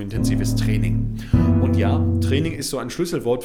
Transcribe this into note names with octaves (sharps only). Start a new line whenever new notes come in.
D1 D2 C4
F#2 A#2 E3 B3